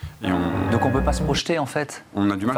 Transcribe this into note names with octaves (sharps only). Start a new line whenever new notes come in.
B1 A#3 C#4
F#1 E2 G2 D#7
C4 D4 G#6
B1
D#3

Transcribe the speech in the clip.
Et on, Donc on ne peut pas se projeter en fait On a du mal